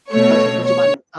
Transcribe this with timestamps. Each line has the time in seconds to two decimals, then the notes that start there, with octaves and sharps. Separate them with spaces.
0.11 B2 A3 C#5
0.64 C#5